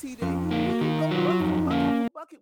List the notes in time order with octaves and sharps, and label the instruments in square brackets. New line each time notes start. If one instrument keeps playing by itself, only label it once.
[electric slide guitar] F2 [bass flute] C#4
[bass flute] D#4
[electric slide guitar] A#3
[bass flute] F#4
[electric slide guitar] D#3
[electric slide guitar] F#3 [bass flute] F4
[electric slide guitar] F2 [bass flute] D#4
[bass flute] C4
[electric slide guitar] A#3 [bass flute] C#4